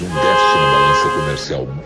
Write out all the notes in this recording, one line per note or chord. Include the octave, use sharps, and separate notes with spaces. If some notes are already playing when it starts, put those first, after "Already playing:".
G#4 C5